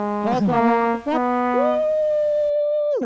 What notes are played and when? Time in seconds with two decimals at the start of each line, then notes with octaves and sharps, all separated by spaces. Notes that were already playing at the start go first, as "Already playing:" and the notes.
Already playing: G#3
0.52 A#3
1.13 B3